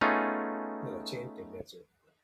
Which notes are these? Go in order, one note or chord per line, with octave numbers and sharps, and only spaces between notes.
A3 B3 C#4 D#4 F4 G#4